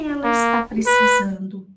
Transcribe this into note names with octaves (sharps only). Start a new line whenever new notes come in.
A#3
B4